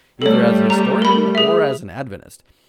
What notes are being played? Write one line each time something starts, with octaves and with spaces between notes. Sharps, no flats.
G3 A3 A4 C#5
A#5
A#4 B5
G#4 E5